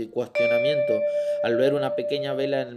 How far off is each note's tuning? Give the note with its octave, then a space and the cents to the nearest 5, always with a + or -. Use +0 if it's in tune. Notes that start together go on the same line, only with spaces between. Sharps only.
D5 +0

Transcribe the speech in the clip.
y cuestionamiento al ver una pequeña vela en el